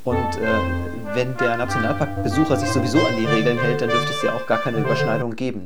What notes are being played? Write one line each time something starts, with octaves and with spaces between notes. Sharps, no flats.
F2 A4
F2 C5
D4
F4
F2
G2 G4
G2
G2
G2
F2 G4
G2
A2 C5
G2
A2 C5
D3 D5
D3 C5
D5
C5
D5
D3
C3 C5
D3